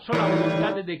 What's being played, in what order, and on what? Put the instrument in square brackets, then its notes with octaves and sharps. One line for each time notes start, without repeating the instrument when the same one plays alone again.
[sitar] D#2 A2 [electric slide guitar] E3 [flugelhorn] G3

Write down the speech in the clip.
sola voluntad de